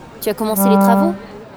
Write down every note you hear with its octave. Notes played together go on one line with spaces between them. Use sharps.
G3